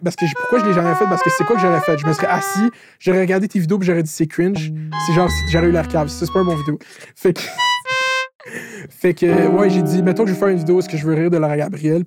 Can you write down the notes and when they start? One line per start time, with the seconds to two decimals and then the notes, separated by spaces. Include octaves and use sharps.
0.18 G#5
0.35 B4
0.53 D#4
0.84 F#4
1.20 C5
1.39 G#4
1.54 F#4
1.82 D5
2.04 G#4
2.18 G4
4.56 D#3
4.93 G#5 C6
5.28 D#2 B6
5.59 B3
6.29 C#6
7.58 B5
7.88 C5
9.28 F#3 D#4 F4 G4